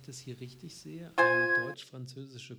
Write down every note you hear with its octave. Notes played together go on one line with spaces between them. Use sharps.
F4 C5 G#5 G#6